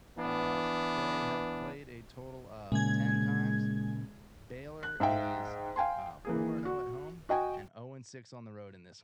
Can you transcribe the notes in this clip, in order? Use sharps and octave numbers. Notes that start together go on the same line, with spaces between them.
E3 B3 D4
A#2 C#3 G#3 G#6
F#6
G#2 E5 F5 G5
F5 G5 G#5 C6
E3 A#3 G#4
F#4
F#4 D#5 G5 G#5